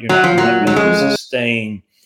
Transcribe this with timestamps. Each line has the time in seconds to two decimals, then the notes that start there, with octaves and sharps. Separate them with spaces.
0.09 F#3
0.24 F3
0.38 F#3
0.43 A#2
0.60 G#2
0.67 F#3
0.75 F#2 G#3
0.84 F2
1.01 C#3